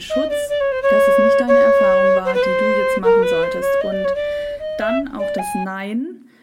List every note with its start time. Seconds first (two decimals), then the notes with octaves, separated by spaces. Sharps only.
0.09 D#5
0.29 D5
0.49 D5
0.60 C#5
0.71 C5
0.82 C#5
1.47 C#5
2.24 C5
2.34 B4
2.42 C5
3.03 A#4
3.22 B4
3.43 C5
3.62 C#5
3.81 D#5
3.92 D5
4.04 C#5
4.15 D5
4.59 D#5
4.79 E5
5.18 D5
5.38 G#5